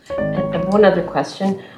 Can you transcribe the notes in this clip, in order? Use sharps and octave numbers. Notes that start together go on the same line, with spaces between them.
C#5
G#1 G#2 D#3 D5
C#5
C#5
D5
C#5